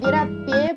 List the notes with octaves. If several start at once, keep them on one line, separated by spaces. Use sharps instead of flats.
G2 E3 G#3 F6
A2 G#6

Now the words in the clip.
diera pie